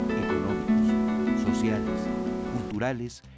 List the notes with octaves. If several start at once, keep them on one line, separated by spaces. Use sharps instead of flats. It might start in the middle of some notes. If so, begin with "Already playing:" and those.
Already playing: F#2 F#3 A3 B3
E4 A4
A4
D4 F#4
D4 F#4
A3 D4
B3 E4
D4 F#4
F#4
B3 E4
B3 E4
E4 A4
F#2 F#3 D4 F#4
B3 E4
B3 E4
D4 F#4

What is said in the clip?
económicos, sociales, culturales